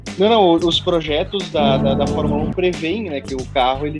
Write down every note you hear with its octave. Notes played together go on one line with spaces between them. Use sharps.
F#1 D3 A3